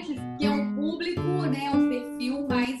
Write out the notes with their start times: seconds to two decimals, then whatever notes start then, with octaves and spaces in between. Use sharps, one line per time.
0.17 B2
0.42 G#3
1.17 D3
1.73 D4
2.50 B3